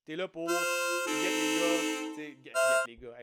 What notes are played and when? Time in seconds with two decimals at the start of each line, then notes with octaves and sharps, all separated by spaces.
0.48 F4 C5 F6
1.07 C4 D#4 A4
2.55 C5 E5 F6